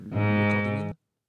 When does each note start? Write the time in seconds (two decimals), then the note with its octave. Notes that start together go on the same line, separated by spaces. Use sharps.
0.13 G#2